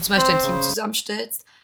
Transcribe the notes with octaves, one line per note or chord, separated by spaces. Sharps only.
C4 C5
C#3